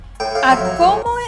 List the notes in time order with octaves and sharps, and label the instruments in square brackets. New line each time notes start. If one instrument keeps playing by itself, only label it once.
[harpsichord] A2 G5
A2 F5
F#3 E5
F#3
A2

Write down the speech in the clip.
a cómo